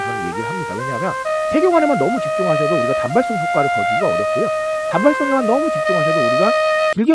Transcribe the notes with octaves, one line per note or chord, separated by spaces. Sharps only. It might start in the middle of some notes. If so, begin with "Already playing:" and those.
Already playing: G4
A#4
C5
D#5
F5
D#5
F5
D#5
C5
D#5
D#5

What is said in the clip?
저는 얘기를 합니다. 왜냐하면 세계관에만 너무 집중하셔도 우리가 단발성 효과를 거두기가 어렵고요. 단발성에만 너무 집중하셔도 우리가 길게